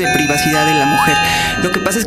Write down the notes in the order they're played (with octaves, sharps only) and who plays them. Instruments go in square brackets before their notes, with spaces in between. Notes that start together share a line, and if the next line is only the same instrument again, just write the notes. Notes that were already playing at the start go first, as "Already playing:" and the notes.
[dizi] F#5 [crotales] G6 A6 D#7
[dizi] F#5 [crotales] E7
[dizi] G#5 [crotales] D#6 A6 G7
[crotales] G6 A#6 F7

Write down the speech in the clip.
de privacidad de la mujer. Lo que pasa es